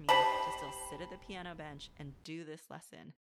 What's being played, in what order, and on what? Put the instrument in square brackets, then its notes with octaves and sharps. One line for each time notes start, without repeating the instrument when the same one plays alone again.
[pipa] G4 C5 A5 B5